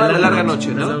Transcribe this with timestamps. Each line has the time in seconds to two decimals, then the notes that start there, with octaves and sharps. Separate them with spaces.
0.24 A2
0.45 D4
0.65 D4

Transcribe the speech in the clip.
La La, larga larga noche, ¿no?